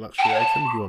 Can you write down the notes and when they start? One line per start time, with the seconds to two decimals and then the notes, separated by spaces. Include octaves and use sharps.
0.18 G5
0.23 A5
0.28 F#5
0.34 C#5
0.39 A5